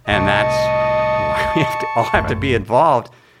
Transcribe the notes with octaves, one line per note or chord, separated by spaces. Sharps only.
C2 A2 D#5 A5 C#6
A1 F#2 A2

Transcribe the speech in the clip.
And that's why we have to, all have to be involved